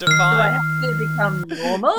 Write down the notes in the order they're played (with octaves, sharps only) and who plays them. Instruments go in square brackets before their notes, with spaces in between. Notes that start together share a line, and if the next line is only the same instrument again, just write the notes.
[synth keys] D#3 [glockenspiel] F6 C7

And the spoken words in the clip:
to five? Do I have to become normal?